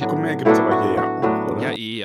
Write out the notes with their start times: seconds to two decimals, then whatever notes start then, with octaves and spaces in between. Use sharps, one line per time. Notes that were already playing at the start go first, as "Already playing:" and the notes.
Already playing: A2 F#3 B3 D4 F#4
0.45 A2 F#3 B3 D4 E4 A4
0.71 F#4
0.97 F#4
1.22 A2 F#3 B3 D4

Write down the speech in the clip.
Schokomel gibt es aber hier ja auch, oder? Ja, eh,